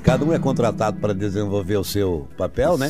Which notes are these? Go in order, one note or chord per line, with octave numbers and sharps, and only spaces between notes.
D#3 E3 F#3 G#3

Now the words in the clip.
Cada um é contratado para desenvolver o seu papel, né?